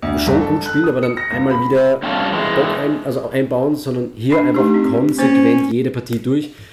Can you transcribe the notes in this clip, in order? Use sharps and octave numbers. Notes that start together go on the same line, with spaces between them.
D2
G1
A4
F#6
D#6
C#7
A#6
C#2
B5
G2 C3 G3 C#4 F4 A4
E3 G#3
D4
A3 D#4 G4
C4
A#3 C#4 C5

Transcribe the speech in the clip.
schon gut spielen, aber dann einmal wieder Bock ein, also einbauen, sondern hier einfach konsequent jede Partie durch